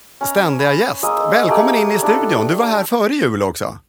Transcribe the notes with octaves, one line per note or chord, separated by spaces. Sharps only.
C#4 A#5
B5
G#3 A#3 D#6 E6
A3 A#3 G4 G#4
D4 E4 A4
A4